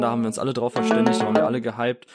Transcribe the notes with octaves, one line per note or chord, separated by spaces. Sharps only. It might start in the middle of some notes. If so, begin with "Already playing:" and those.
Already playing: G#3
F#3 A3
E3
F#3
F#3
D#3